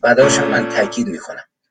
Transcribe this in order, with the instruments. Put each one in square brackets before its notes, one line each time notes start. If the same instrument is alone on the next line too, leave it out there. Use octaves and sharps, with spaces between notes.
[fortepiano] A#2 A3 C#4